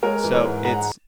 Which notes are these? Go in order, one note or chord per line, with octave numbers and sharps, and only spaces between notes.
G#3 A#4 C#5
E3
A#4 C#5
G#2
G#3 F#5 A#5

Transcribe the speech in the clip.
so it's